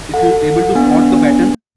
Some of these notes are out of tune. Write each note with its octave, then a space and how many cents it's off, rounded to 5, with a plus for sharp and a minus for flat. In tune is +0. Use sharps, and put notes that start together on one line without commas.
A4 +25 F#5 -30
B3 +0 D4 -15 G#5 -15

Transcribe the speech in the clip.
if you're able to spot the pattern